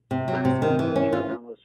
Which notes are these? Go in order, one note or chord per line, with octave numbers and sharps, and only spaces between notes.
C3
F#3
C3
D#3
E3
C#4
F4